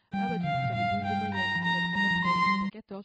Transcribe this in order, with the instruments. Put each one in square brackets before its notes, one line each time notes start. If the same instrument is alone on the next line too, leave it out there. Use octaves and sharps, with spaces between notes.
[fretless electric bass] G3 [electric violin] G5
[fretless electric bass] F3
[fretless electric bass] D3 [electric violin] F5
[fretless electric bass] C3
A#2
[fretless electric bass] G2 [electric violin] F5
[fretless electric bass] G2
[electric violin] G5
A#5
[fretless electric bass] F3
[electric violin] A#5
[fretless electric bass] G3 [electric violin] A#5
[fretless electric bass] F3
[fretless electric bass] F3 [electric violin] C6
[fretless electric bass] F3
G3